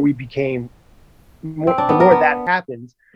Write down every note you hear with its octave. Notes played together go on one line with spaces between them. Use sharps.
C4
D4
B3
A#4
B3